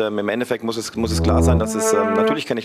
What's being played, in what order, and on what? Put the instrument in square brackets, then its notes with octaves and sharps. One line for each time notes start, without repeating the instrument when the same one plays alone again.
[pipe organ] E2
A3